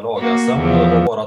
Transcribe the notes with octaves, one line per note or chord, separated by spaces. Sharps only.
A#3 F#4
E2 F3